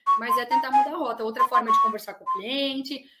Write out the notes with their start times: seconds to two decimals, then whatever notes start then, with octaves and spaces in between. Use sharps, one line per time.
0.07 C#6
0.29 C6
0.51 A#5
0.73 G#5
1.39 C6
1.54 C6
1.68 C#6
2.27 C6